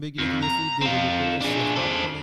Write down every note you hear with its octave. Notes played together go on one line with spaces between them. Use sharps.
F2
A#5
C4 F4
D4 G#4
A4 C5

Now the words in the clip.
بگیره که یه سری developer استخدام کنه